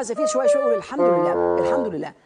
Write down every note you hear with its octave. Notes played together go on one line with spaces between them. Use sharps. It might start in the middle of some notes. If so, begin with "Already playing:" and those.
D#5
D5
F3
F2